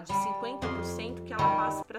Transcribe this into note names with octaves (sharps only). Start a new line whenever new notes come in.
G3
F2 C6
D#3 G3